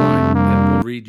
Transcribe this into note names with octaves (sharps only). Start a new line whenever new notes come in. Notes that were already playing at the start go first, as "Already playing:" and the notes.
Already playing: F2 C3 G3 A3 D4
A#3